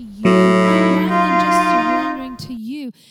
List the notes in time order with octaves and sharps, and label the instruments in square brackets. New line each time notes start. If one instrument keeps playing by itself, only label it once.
[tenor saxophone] A2 [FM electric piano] F#3
[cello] D#4 E4
[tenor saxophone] D#4 [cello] F4